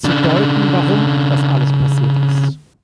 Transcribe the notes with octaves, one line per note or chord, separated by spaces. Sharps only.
C#3 D4